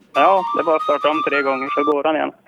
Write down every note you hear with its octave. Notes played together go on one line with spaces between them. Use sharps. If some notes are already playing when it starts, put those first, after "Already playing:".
D6
C6
A#5
D6
D#6
D#6
D6
D6
D#6
F6
D#6
D6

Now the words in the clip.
Ja, det är bara att starta om tre gånger så går han igen.